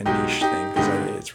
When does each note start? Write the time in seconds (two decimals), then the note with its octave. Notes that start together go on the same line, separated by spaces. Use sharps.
0.06 B1 B2 G#3 D#4 G4
0.41 D#4 G4
0.76 G2 D3 G#3 B3 D#4 G4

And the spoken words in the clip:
a niche thing because it's